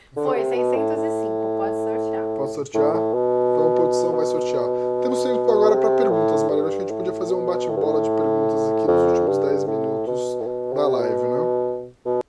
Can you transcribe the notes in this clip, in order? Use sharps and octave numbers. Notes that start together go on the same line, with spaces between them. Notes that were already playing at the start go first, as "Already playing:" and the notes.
D3
C3
B2
A2
A2
A2
A2
B2
B2
C3
A2
G2
A2
B2
A2
G2
A2
F2
G2
A2
B2
A2
B2
C3
B2
B2